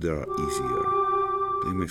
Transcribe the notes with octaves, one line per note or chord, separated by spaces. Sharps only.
F#4 G4 D6